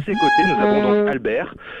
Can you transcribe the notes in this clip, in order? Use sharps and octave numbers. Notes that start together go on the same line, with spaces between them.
G#5
G#3